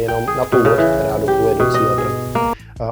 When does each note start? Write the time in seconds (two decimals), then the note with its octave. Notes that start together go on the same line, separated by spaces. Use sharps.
0.08 G5
0.28 G#4
0.52 B2
0.65 C#3
0.78 E3
1.28 G4
1.60 B2
1.74 D#5
1.98 G#4
2.35 A#3